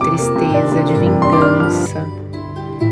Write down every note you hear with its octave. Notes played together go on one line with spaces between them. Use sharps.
C3 D6
A#3
C3
D4
C3
A#3
C3
D4 C6
D6
D4 F6
F3 F6